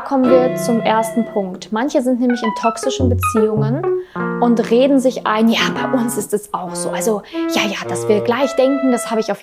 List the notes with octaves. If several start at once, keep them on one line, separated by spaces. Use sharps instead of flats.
D#3 F#3 F4 C#5 E5 E6
F#5
B5
E6
G#4
F#2
D#6
A4
C#3
F#4
F3 A#3
F3 G#3 B3
C#3 B3 C#4 G#4
F3
E4
A#2
E5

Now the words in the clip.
kommen wir zum ersten Punkt. Manche sind nämlich in toxischen Beziehungen und reden sich ein, ja, bei uns ist es auch so. Also, ja, ja, dass wir gleich denken, das habe ich auf